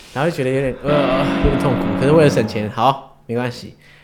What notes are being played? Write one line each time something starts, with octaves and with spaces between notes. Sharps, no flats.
F#2 C#4 E4